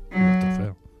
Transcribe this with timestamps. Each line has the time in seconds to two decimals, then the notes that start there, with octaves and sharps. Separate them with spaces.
0.12 F#3